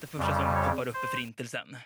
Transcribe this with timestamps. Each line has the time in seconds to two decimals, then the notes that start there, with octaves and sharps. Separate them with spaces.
0.18 F2 C#3 G3
0.55 C#5
0.94 C5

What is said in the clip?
det första som poppar upp är Förintelsen.